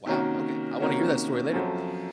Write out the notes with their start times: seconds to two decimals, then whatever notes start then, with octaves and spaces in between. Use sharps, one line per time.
0.06 C3 D#3 A#3 C#4 F#4
0.80 C3 D#3 A#3 C#4 F#4
1.53 F#2 F3 C4 F#4 A4